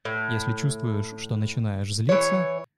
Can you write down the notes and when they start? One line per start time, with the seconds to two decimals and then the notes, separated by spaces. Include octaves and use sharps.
0.05 A2
2.09 E3 C#5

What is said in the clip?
Если чувствуешь, что начинаешь злиться,